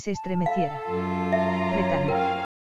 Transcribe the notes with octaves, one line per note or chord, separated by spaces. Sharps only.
A5
A4 F5
F#2 F4
E5 A#5
C#5
C#4 A#4 F5 G5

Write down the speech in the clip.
se estremeciera. Betani.